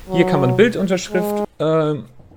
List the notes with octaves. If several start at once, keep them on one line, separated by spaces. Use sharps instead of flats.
F#3
G#3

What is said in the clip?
Hier kann man eine Bildunterschrift äh,